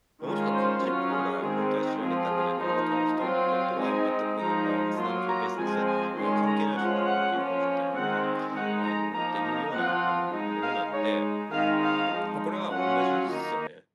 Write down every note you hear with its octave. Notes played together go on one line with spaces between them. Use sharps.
D#3 G#3 C#4 F4
C5
F#3 C#4 F4
G#4
D#3 G#3 C4 G#4
F3 C4 F4 G#4
G#4
F3 A#3 D#4 C5
A#5
F#3 C4 F4 C6
G#3 C4 D#4 G#5
F3 G#3 D#4 A#5
F#3 A#3 F4 C6
A#5
F3 G#3 C4 G#5
G#5
D#3 G#3 C#4 C6
A#5
F3 G#3 C#4 F4 F#5
F#5
F3 A#3 C#4 F4
D#3 G#3 C4 F#5
G#3 D#4 F#5
A#5
F3 A#3 D#4 A#5
A#5
F3 C4 F4 F#5
G#3 D#4
F5
G#3 D#4 C#5
D#3 G#3 C4 D#4 F5
F5
F3 G#3 D#4
F#3 C#4 F4 F#5
D#3 A#3 D#4